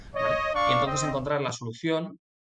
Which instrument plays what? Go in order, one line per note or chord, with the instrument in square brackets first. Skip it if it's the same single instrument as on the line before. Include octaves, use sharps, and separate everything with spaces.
[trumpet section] C#5 D#5
D4 D5 F5 C#6
C4 D#5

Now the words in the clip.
¿vale? Y entonces encontrar la solución